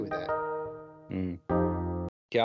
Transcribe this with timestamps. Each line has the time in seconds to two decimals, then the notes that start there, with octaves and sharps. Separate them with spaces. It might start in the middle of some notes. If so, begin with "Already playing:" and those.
Already playing: D#3
0.11 D#5 G5
0.29 A#4 D#5
1.49 F2 F3 D#4 G4